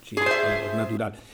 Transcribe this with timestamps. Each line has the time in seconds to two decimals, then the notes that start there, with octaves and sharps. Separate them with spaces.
0.17 G#4
0.22 F4
0.26 C5
0.31 E5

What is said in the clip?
Sí, es claro, es natural.